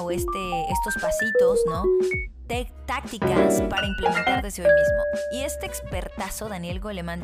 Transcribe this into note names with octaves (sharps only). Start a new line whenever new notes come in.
F4
D6
G5
A#5
G6
D#5
A6
B4
A#4
C#6
F#4
C#7
C#2 F#3
G3 A#3 C#4 D4 E4 F#4
F#6 E7 F7
A#4 G#5
F6 A#6 C7 E7
C4 F#5 G7
D5 G#6